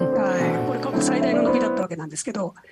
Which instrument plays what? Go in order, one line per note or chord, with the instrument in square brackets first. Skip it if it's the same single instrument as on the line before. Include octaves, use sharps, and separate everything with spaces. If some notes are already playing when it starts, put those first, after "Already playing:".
Already playing: [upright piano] D3 A3 C4 [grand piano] C5 D5
[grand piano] C5
[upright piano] B2 A3 D4 F#4
D3 F#3 A3 C4 E4
[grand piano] E5
D5
[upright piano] B3 E4 B4 [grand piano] C5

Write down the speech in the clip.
はい。これ過去最大の伸びだったわけなんですけど、